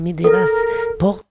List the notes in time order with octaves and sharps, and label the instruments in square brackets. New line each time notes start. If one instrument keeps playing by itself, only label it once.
[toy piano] A4 [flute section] A#4